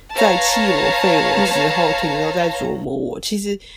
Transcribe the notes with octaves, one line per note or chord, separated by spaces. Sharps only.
B4 C#5 F5 A5 A#5